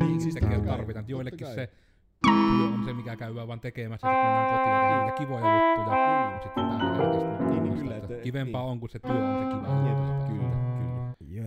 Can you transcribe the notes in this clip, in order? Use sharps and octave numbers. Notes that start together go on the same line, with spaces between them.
E3
E2 G#2
E3 G#3 C4 A#5 C#6
C4
E4
C4
F#2 A#2 A5 E6 G7
F#2 F3 A#5 F#6 F#7
E3 G4 A#4 F5 A#5
F#2 A#2 E3 F#3
C4
C#3
B2